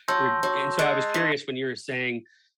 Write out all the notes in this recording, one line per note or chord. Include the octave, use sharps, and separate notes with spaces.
F#3 A5 C6 E6 G6 A#6
F#3
G#3 F#6 A6 C7
D#3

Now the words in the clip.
you're and so I was curious when you were saying